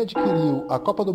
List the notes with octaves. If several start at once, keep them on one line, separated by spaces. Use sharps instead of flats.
D4 D#4 B4 G#5 B5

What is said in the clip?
adquiriu a Copa do